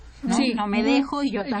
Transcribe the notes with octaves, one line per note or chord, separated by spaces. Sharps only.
C#4
A#3
A#3
C#4